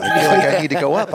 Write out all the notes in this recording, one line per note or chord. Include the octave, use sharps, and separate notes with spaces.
D#5 G5 G#5